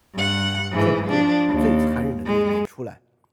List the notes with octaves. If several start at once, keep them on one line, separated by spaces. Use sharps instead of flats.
G2 F#5
G#2 E3
F3 D4
D#2
G#3